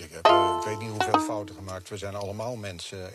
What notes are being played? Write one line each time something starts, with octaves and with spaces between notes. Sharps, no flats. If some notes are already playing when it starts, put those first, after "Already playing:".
F4 G#4 A4 D#5 E5
F#4
D#4